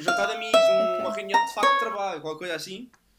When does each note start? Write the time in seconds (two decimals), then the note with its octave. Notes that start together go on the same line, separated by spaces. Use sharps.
0.08 F5
0.54 E5
1.34 A#5
1.63 C#5